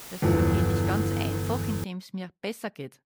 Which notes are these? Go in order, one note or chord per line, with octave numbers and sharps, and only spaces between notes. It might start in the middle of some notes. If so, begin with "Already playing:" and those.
G1 E2 F3